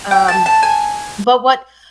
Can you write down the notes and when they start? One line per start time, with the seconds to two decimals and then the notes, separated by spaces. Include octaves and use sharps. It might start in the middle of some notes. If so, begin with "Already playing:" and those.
0.11 G5
0.28 A5
0.46 A5
0.63 G#5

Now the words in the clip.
Um, but what